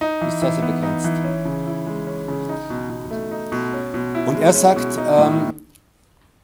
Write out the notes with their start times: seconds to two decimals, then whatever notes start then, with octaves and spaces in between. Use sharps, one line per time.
0.01 D#4
0.21 E3
0.42 E3
0.62 B3
0.83 D#4
1.04 E3
1.24 C#4
1.45 C#3
1.67 E4
1.87 G#3
2.07 C#4
2.28 C#3
2.49 D#4
2.70 B2
2.90 B2
3.11 A3
3.31 D#4
3.52 B2
3.74 C#4
3.94 B2
4.15 E4
4.35 G#3
4.55 C#4
4.76 B2
4.98 D#4
5.18 A2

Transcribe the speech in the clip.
ist sehr, sehr begrenzt. Gut. Und er sagt, ähm,